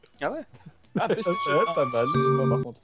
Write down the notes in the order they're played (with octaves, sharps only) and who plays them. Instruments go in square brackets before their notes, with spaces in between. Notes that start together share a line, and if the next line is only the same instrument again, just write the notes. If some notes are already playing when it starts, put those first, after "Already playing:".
[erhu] C#6
D6
[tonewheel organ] C#3 A#3 [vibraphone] G4